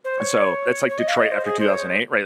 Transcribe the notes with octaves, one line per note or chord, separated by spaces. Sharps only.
C5
C#5
C#5
D#5
F5
D#5
C5
G#4
C5
C#5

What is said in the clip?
And so it's like Detroit after 2008, right?